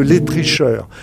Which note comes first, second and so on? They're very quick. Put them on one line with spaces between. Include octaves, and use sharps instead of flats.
A#3 A3 B2 D3 D#3